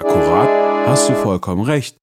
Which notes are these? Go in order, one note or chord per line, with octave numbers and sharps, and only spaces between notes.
G#3 D4 E4 G#4 D5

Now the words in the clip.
akkurat. Hast du vollkommen recht.